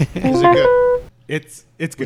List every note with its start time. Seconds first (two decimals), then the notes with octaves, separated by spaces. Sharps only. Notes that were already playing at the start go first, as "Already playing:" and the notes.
0.24 C4
0.34 F4
0.44 F4
0.55 C5
0.65 B4